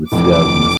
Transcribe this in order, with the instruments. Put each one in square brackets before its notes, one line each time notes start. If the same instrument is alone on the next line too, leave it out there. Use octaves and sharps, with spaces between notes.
[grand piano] F1 F2 E3 [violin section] D6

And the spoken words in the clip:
быть связаны с